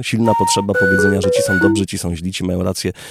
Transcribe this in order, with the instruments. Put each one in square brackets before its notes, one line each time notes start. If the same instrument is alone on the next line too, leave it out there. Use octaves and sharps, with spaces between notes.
[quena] A#5
[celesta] B4 [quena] F#6
[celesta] G#4
B4
C#5
[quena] F#6
[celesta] E4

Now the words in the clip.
Silna potrzeba powiedzenia, że ci są dobrzy, ci są źli, ci mają rację,